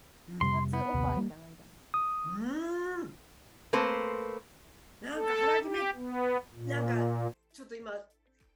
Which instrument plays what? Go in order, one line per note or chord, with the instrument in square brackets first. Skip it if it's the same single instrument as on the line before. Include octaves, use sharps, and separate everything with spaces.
[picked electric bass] F2 C3 G3 [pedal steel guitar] C6
[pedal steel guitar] B3
[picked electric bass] A#1 D#2 C3
G3 A#3
[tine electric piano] D#6
[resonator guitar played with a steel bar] A3 A#3 C4 B4 C5
[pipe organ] A4
G4
B3
A#2